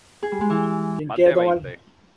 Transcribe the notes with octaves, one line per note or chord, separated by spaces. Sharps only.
G#4
G3
G#3
E3